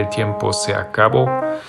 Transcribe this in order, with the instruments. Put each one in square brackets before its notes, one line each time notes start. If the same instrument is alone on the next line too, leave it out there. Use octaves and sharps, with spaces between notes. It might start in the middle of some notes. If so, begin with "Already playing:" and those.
Already playing: [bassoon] G#3
A#3
C4
D#4